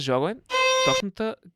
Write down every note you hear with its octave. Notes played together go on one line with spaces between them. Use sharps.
C5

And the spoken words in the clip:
Жоро е точната